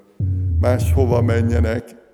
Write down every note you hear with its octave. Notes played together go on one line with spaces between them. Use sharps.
F#2
E2
F#2
G#2
E2
F#2
A2
G#2
F#2
G#2
E2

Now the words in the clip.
máshova menjenek,